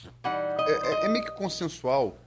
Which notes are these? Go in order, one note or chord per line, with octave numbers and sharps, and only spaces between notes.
E3 G3 D#4 F#5
D#5
C5
D#5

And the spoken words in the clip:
É, é, é meio que consensual,